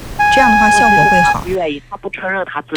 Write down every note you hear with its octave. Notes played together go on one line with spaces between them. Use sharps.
G#5